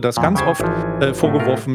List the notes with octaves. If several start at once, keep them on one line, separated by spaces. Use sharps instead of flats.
F2 A#2
C#3 G4 C5 G5 C#6 G#6
G#1 E3 F3
A2 C3 A3
F4 A#4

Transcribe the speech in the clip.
das ganz oft äh, vorgeworfen